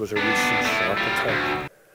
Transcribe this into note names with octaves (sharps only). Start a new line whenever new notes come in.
B3 D4
A3 E4
G3 F4
D2